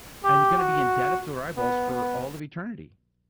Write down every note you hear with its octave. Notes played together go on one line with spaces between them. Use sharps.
G4
F#4
B3
B3